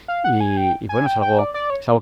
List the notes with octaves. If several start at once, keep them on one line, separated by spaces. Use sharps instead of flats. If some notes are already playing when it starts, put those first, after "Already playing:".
F5
F#5
G#5
G5
G#5
G5
G5
D5
D5
C#5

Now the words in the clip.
y, bueno, es algo, es algo